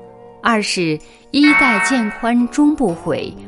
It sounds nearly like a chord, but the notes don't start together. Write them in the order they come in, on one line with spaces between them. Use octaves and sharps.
F#4 A3 F#3